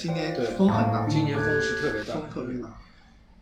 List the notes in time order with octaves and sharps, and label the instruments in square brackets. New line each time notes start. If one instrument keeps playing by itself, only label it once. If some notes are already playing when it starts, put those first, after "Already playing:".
[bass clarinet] F4 [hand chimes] C5 D5 G5
[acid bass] A2 [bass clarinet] A#3 [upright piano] A5 C#6
[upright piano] D3 [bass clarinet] A4
[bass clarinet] D#2 [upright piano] A4 A5 [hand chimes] D6 F#6 G#6